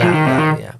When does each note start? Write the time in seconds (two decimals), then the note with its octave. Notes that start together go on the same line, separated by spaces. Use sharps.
0.03 F3
0.14 D#3
0.26 C3
0.38 D#3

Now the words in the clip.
呀呀呀！